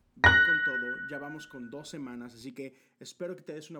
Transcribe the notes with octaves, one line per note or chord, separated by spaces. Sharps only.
F#6 A#6